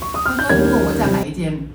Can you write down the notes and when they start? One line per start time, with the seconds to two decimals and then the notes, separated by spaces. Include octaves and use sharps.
0.02 C#6
0.14 D#6
0.26 F6
0.39 G6
0.49 D#2 D#3 G3 A#3 C#4 G#6
1.04 C3 G3 C4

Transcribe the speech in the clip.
他说如果我再买一件